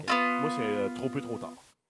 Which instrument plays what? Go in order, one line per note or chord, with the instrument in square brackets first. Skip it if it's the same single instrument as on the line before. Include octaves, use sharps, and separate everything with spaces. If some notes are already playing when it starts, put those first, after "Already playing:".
[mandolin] B3 C4 F4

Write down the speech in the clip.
que- Moi, c'est euh, trop peu trop tard.